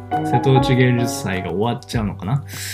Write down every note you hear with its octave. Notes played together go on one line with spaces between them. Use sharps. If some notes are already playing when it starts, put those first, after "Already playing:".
D#3 F#5
G#5
C#4 G#5
C#3